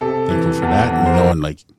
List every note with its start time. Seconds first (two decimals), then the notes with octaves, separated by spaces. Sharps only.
0.01 C3 A4
0.31 E3
0.62 E2
0.92 E2
1.06 C5
1.14 A#4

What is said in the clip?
thankful for that, you know, and like,